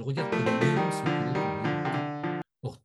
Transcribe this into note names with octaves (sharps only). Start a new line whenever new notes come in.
G3 A#3
F3 A3
A3 C4
F3 A3
D#3 G3
D3 F3
D#3 G3
D3 F3
C3
D3
D3 F3